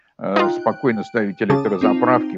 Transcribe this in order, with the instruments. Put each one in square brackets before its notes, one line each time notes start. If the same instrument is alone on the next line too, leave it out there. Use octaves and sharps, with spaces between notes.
[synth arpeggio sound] D#4 F4 [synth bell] G5 F#6
[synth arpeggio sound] C#3 [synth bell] A5 D6 D#6
[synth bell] C4 D#4 F4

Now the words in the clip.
э, спокойно ставить электрозаправки